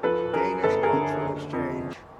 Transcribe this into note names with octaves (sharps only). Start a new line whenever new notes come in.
F3 A4 B4
F#2 G#4 A#4
G1 A4 B4
G#4 A#4
D3
F#1
F2